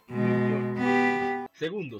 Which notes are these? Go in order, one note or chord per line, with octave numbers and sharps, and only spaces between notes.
B2 G#3
B3 G4